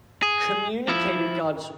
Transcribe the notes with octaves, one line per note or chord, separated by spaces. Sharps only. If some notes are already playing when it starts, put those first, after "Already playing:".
G#4
F3 E4